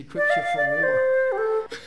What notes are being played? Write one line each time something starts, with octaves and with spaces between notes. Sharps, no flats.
D5
F5
F5
D5
D5
C5
G4
A4